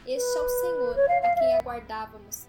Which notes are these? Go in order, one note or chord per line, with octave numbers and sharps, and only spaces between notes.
B4
C#5
F5
F5
F5
E5